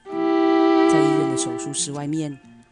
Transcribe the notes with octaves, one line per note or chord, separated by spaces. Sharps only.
E4 G4